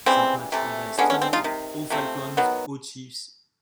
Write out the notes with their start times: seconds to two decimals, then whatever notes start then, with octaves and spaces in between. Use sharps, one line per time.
0.06 C#3 E3 G3 C4
0.52 C3 E3 A3
0.98 D3 F3 G#3 B3 C#4
1.10 C#4
1.22 C4
1.33 D#4 F4
1.44 C3 D#3
1.90 C3 F3 A3 C4
2.37 D#3 F#3 B3